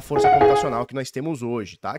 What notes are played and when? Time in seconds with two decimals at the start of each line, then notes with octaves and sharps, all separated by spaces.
0.16 G#4
0.24 F#5
0.32 F5
0.41 G#4